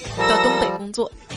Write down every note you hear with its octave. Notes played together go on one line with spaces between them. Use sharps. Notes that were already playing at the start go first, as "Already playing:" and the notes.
F3 G3 A4 A#4 E6 A#6